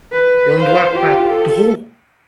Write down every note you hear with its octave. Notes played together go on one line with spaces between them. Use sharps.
B4
C5 F5
F4 G4
A4